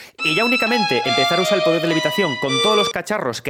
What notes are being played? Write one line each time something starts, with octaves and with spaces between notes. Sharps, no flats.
E6
G#5
F5 D6
D#5
B5
A#4 D6